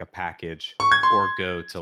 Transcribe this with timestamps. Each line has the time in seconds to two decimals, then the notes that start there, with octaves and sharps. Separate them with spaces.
0.80 C#6
0.92 G#6
1.03 C6